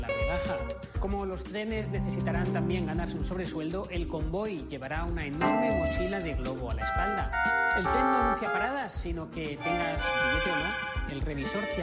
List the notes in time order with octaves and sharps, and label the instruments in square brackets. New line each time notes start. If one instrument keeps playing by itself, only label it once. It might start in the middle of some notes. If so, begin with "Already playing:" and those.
[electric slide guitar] C#5
[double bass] C3 G3
[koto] D3 C4 [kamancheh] E5
[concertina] E5 G5
F5 F#5 A#5
C#4 G4 A4
G#4 F5
[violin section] D4 G#4 D5 F5 G5 D6
C5 G#5 D6 F#6 G6
A4 D5 A#6